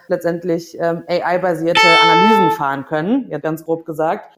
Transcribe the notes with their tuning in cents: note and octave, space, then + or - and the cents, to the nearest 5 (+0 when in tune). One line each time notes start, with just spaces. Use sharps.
A4 +5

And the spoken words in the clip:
letztendlich ähm, AI-basierte Analysen Analysen fahren können, jetzt ganz grob gesagt.